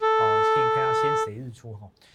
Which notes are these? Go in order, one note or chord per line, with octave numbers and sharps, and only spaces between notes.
A4